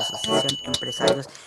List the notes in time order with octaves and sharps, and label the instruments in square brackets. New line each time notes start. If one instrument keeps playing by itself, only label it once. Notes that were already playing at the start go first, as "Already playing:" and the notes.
Already playing: [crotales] F#7
[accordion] C3 D#3 F#3 A3
E2
C3 D#3 F#3 A3